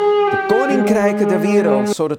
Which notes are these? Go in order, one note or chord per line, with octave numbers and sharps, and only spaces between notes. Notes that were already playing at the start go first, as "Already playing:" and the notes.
Already playing: G#4
G4
G#3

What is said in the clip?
De koninkrijken der wereld zouden